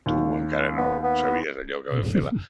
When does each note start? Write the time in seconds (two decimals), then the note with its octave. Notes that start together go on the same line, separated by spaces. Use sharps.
0.06 D#2
0.78 B3
1.04 B3